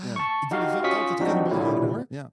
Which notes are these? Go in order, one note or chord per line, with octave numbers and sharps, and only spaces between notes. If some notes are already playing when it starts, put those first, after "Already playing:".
A5 C#6
D#4 F#4 G4 F5
C#4 F4 C#6 D#6 B6
F3 G3 C4 D4 D#4 F#4
A#2 D3 G3 E4 C#5